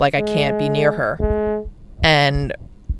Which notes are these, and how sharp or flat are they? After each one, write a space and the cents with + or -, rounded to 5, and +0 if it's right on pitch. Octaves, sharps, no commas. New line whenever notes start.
G#3 +25
G#3 +35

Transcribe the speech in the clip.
like i can't be near her. And